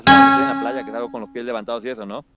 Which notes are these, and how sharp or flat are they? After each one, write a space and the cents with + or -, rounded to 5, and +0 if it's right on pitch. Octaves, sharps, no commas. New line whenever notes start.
C#4 -20 G#5 +0